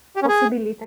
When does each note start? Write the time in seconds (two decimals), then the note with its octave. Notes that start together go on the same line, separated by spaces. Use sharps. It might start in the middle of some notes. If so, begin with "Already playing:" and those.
0.16 G4
0.22 C#4
0.28 G#4